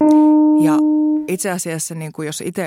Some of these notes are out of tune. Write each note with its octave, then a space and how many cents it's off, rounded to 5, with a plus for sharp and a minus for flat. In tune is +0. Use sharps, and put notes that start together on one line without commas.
D#4 -35